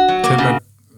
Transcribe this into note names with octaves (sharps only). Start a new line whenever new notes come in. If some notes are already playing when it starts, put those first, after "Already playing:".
Already playing: F#4
F#3
A#3
C#3